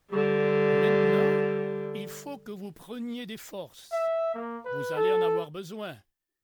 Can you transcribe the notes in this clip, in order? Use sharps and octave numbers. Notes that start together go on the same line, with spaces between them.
D3 G3
E5
A#3
B4
A4